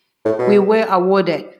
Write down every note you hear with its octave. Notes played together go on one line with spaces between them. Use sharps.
A2
B2